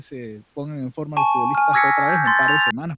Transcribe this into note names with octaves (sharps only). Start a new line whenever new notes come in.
G#5 A5 C#6
G#5 F6
D6 E6 G#6 A#6 B6 C#7
G6
C6 A6
F7